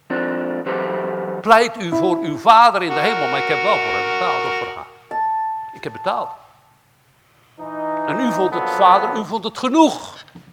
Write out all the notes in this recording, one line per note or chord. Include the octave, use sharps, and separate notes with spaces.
F3 C4 D4
E3 F#3 G4 A4 B4 C5
E4
F#4 A#4
A5
E3 D#4
A#1 F3 F#3 B3 A4